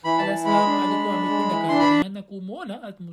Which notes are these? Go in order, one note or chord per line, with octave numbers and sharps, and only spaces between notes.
E3 B5
A5
E3
G#3 B5
D4
G#3
D4
G#3
E3
D4 C6
B5